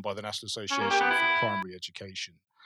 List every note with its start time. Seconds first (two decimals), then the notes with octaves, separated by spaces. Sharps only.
0.70 C#4
0.80 A#3
0.90 G4
1.00 B3
1.10 E4